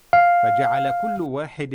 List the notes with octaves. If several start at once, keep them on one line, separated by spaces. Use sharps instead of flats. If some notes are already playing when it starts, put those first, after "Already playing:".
F5